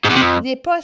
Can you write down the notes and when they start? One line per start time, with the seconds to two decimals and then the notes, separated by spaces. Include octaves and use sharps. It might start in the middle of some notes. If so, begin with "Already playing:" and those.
0.05 G#2
0.10 E2
0.16 C3
0.21 F2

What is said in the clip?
n'est pas